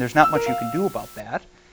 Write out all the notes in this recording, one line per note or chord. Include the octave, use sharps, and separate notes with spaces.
E6
A#4
F5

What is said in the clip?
there's not much you can do about that.